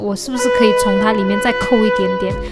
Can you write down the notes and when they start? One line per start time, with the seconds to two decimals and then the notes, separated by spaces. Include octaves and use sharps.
0.37 B4
1.25 B4